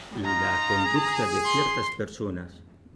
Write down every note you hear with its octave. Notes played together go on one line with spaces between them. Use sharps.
D#4 F4 A#5
G#4
C6